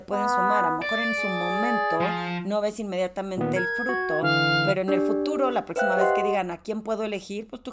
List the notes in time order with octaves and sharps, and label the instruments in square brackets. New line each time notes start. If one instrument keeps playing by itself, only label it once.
[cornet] B3
[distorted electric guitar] D5
[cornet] G#4
[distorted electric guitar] F3
[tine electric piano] A#2 D#3 B3
[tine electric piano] A#4 [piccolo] G#6
[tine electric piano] F#4
[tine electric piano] D3 E3 [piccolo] F5
[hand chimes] D4 G4 D5
B4 C5 E5 F5 G5 F#6
G4 D#5 F#5 C6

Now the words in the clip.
pueden sumar. A lo mejor en su momento no ves inmediatamente el fruto, pero en el futuro, la próxima vez que digan a quién puedo elegir, pues tu